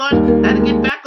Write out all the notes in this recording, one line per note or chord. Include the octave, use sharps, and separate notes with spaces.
D#2 D#3 G3 A#3
A#3
G#3
A#3